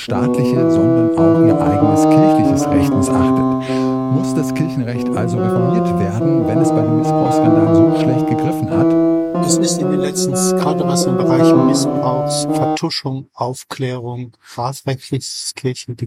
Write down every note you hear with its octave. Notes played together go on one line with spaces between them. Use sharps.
A#2
B2
B2
E3
E3
E3
D3
D3
D#3
C#3
D3
C#3
C3
C3
C3
B2
F3
F#3
F3
E3
D#3
E3
D#3
D#3
D#3
D#3
E3
E3
D#3
D#3
E3
F3
E3
F3
F#3
F#3
F#3
F#3
F3
F3
F#3
E3
E3
C3
C#3
D3
D#3